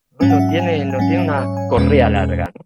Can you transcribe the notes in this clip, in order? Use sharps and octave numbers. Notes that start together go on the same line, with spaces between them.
G#2 F#3 C#4 G#5
F#5
E5
F#5
G#5
G#5
G#2 F#3 C#4 F#5
E5
C#5
G#5
E2 B2 G#3 C#4 B4
G#4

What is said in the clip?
no, tiene, no tiene una correa larga.